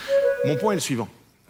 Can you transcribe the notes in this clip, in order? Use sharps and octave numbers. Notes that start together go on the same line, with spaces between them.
C#5
B4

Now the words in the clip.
Mon point est le suivant.